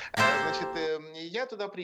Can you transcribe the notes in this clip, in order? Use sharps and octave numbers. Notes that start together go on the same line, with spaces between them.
A#3 G4 A4 C5